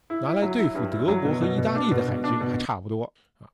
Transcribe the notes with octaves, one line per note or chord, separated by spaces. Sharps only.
E4
E4
F#3
E4
G2
E4
F#3
B2
B2
B2
D4
B2
B2
D4
B2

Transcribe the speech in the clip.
拿来对付德国和意大利的海军还差不多啊！